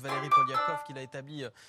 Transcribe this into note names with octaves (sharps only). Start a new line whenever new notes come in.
E4 G4 C6
D6
D4 E6